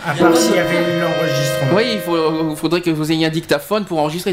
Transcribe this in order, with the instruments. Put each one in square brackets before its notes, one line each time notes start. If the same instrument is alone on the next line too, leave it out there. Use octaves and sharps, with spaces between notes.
[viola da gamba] E3 C5 D#5 [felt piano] E4 F4 B4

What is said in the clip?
À part s'il y avait eu l'enregistrement. Oui, il faut, faudrait que vous ayez un dictaphone pour enregistrer.